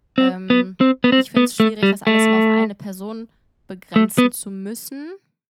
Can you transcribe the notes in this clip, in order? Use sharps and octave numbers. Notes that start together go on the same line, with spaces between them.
C4
B3
C4
B3
C4
B3
A3
G3
A3
A3
B3